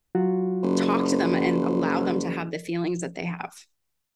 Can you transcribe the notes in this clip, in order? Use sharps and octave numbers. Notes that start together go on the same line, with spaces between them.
F#3 F4 F#4
F#1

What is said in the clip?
talk to them and allow them to have the feelings that they have.